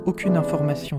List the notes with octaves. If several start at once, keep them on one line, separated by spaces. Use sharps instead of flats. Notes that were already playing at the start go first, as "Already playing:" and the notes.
Already playing: G#1 G#2 F3 A3
E2 C3 E3 G#3 B3 D4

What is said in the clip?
aucune information